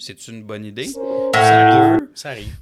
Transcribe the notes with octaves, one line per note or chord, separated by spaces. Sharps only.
C#4 A#4 C5
A2 F#5